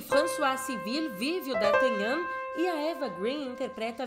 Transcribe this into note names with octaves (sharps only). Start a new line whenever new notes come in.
C5
E5
D5
C5